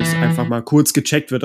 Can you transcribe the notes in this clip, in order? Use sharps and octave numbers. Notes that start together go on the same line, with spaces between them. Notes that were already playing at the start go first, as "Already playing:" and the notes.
E3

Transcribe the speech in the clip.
ist, einfach mal kurz gecheckt wird.